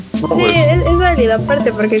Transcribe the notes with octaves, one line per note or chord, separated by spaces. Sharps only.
A3
C6
A3
C3 C6
D2
D6
D2
A3
B2
B5
A3